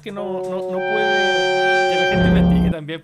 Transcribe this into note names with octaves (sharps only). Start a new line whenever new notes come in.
F#3
G5
G1 C#2 F3